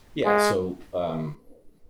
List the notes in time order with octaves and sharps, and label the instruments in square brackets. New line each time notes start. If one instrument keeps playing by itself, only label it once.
[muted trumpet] G#3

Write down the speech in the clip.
Yeah. So um,